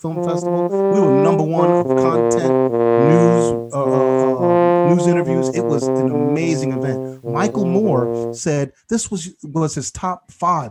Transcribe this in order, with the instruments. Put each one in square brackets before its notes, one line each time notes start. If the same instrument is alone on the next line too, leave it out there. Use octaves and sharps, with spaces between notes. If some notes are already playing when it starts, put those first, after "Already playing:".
[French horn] F3
F3
G3
F3
C3
A#2
C3
A#2
C3
F3
F3
C3
A#2
C3
D3
C3
A#2
C3
A#2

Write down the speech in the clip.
Film Festival. We were number one of content, news, uh, uh, um, news interviews. It was an amazing event. Michael Moore said this was was his top five.